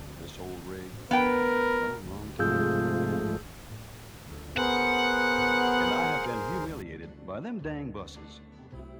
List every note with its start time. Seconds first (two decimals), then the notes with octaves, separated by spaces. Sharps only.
1.11 B3 A#4 B4 G5
2.39 G#2 C3 F3 A3 F4 G#4 E6 G6
4.57 B3 G#4 A#4 C5 F#5